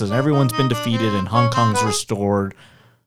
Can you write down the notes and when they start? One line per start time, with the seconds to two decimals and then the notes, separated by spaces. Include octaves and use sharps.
0.10 D4 D5
0.30 D#4 D#5
0.51 D#4 D#5
0.71 D4 D5
0.92 C4 C5
1.33 C#4 C#5
1.53 C4 C5
1.73 B3 B4
1.86 G#4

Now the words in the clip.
and everyone's been defeated and Hong Kong's restored,